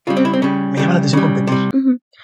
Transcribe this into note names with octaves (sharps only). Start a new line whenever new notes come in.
C#3 G3 F4
C4
E4
C4
C#3 G3 C#4
C#3 G3
C#3 G3
C3 G3